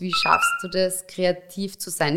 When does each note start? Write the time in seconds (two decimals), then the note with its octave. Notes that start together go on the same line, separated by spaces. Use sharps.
0.13 E6
0.23 D#7
0.33 E6
0.42 F6